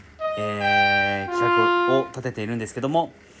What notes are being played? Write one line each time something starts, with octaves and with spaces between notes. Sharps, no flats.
D#5
G5
F4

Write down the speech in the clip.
えー、企画を立てているんですけども、